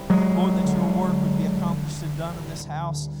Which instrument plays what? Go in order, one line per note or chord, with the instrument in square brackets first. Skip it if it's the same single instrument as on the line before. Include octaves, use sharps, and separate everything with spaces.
[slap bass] F#3 G#3